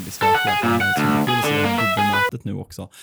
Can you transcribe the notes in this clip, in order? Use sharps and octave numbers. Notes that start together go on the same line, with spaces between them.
A4
F#5
G#4
A#2
F#5
D2
G#4
D3
A#3
E5
G#4
B4